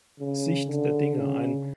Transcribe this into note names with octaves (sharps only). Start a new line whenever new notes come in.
C#3
D3
C#3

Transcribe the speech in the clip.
Sicht der Dinge, ein